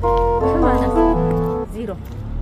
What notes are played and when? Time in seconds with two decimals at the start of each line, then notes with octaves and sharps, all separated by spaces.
0.03 F4 A#4
0.41 F2 A4 C#5
0.62 B3
0.96 E4 A4 E5 G#5
1.15 E3